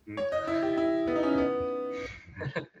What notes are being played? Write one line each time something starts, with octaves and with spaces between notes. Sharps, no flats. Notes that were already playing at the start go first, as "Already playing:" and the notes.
C#5
D#5
E4
G4
E4
B3
D#4
C#4
B3